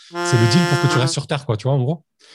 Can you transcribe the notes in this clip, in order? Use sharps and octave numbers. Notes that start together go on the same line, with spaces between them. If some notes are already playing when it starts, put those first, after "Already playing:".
F3
D#3
E3